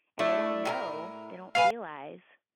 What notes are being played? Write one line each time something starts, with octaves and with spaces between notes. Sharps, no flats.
A3 D4 E4
A2 G#4 A#4
A2 B4 F5 G#5